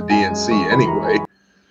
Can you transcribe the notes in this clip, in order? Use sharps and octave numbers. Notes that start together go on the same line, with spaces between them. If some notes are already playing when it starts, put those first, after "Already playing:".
Already playing: G#3
F#2 G#5
G#3
E3 C#6
E3 B5
A#5
G#3
G#5